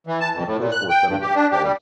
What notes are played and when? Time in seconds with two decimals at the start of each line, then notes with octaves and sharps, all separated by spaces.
0.07 E3
0.21 A5
0.33 F2
0.46 A2
0.59 A#2
0.72 F#6
0.90 G5
1.07 G2
1.22 G4
1.35 D4
1.51 G4
1.63 G3